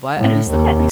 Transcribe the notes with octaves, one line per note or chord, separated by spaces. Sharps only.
A2
D#2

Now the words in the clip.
baie ernstig oor die